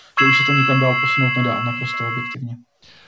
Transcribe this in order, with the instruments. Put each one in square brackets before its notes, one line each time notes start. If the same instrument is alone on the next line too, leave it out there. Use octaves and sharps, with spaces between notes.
[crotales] C#6 E6 G#6 C7 E7 F#7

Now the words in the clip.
že už se to nikam dál posunout nedá, naprosto objektivně.